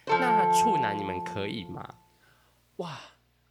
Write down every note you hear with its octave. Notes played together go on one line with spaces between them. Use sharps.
F3 A4 C5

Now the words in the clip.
那处男你们可以吗？哇，